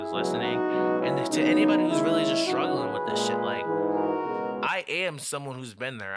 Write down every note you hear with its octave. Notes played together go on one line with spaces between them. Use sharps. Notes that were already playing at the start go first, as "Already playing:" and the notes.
Already playing: E4 G#4
C#2 B2 F#3
D#4 F#4
C#2 B2 F#3
C#4 E4
D#2 C#3 F#3 B3 D#4
D#2 D#3 G#3 C#4 E4
F#2 C#3 E3 D#4 F#4
G#4 B4
A#2 G#3
G#2 E3 G#3
F#4 A#4
C#2 B2 G#3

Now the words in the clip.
is listening, and to anybody who's really just struggling with this shit. Like, I am someone who's been there.